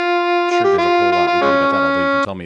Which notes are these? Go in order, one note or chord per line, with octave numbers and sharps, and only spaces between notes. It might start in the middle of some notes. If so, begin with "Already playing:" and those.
Already playing: F4
F4
G4
F4
F4
F4
G#3 C#4
C#4